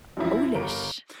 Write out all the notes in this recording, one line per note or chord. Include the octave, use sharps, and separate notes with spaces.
F#2 F3 E4
G1 A#4 D7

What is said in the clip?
وليش